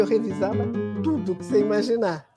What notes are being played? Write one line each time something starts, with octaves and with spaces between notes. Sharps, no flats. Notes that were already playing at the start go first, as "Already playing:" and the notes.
Already playing: D3 D4
D3 D4
C3 C4
G#2 G#3
A#2 A#3
G#2 G#3
G2 G3
F3
F3
F3
C3 C4
D3 D4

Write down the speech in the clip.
eu revisava tudo que você imaginar,